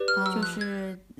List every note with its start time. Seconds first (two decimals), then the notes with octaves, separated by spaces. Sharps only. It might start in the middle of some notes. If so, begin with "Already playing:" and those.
Already playing: G4 B4 D5
0.08 F6
0.26 E6
0.43 F#6
0.61 G#6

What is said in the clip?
就是